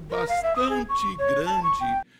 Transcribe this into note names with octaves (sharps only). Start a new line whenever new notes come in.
A#4
F5
E5
D#6
G#4
C#6
C#5
A5
C#6
G5